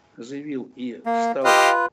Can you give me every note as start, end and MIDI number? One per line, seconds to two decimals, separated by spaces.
1.06 1.32 58
1.44 1.86 65
1.44 1.70 67
1.44 1.86 71
1.44 1.70 75
1.44 1.70 77